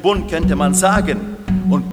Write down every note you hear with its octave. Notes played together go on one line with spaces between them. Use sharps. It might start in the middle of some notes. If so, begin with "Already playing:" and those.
G#3
F#3
G#3
F#3